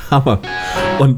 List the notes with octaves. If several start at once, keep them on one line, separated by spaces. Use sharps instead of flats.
F#4 G#5
E2 G2 E4 F#4 C#5 G5 A#5 E6